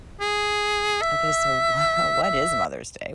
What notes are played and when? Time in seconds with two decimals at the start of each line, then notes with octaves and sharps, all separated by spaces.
0.21 G#4
1.02 E5
2.23 E5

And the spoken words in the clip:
okay, so what is Mother's Day?